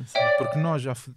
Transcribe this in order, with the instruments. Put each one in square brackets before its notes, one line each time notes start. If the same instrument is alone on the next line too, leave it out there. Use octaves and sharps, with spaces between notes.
[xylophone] C#5 E5 G5 [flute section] D5